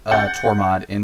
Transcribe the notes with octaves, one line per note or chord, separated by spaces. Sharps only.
F#5 G6 A6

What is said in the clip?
uh, Tormod in